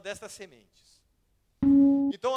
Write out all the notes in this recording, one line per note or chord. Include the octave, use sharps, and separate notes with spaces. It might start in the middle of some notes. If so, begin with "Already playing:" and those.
C#4